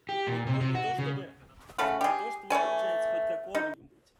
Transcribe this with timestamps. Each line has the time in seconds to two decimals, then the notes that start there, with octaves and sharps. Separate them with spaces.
0.09 G4
0.27 A#2
0.47 C3
0.61 C3
0.75 F#4
0.99 C#3
1.78 C#3 A3 C#4 F#4
2.01 G4 G#4
2.50 E3 A3 C#5 G#5
3.55 D#4